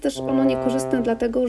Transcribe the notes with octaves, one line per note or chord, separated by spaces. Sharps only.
C3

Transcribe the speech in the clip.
też ono niekorzystne dlatego,